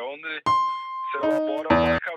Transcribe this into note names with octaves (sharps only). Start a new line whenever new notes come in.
C6
D#4
E2